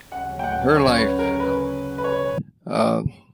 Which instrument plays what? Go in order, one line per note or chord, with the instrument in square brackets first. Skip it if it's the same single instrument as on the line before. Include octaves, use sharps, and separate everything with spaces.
[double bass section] D2 C#3 F#3 C#4 [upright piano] F#5
[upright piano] G5
F#5
C#5
B4
A#4
B4
B4
C#5